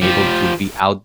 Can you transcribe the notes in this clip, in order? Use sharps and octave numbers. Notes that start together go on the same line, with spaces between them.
F3 G4